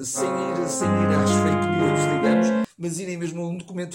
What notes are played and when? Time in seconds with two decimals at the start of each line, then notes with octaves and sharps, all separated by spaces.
0.16 A2 C#3 C4
0.81 G2 G#3
1.29 F4
1.79 A2 D3 G#3
2.23 A3 C#4 B4 C5